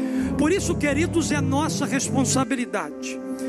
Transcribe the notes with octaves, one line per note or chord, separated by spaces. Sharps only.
G1 D#2 F3 G#3 A3 C#4
D2 G#2 C#3 E3 F3 G3
C2 G#2 E3 F#3 G#3
G2 A#2 D#3
A#2 C#3 E3 F3 G3
G2 D3 G#3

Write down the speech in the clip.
Por isso, queridos, é nossa responsabilidade